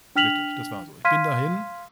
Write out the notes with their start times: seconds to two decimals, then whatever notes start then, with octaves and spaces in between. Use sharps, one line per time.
0.15 D4 G5 F6 B6 F7 F#7
1.05 F5 C6 F6 G#6 B6 D#7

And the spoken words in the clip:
Wirklich, das war so. Ich bin dahin